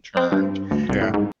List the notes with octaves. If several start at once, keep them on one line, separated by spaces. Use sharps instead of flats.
C4
G2
D2
C2
A2
G#2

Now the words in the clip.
turned. Yeah.